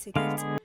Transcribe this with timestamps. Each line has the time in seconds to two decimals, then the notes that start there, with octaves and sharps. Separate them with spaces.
0.16 D3 G#3 B3 F5
0.38 G#4